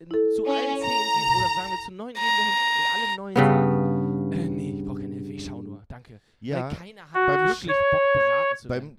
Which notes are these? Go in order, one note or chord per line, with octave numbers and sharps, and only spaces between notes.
E4 A4
C#4
A#5
A#5
G2 C#3 B3
F#4
C#5